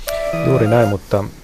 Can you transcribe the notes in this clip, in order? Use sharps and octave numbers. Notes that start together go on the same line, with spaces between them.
D5 E5
E3 D5 D#6
C5 F5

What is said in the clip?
Juuri näin, mutta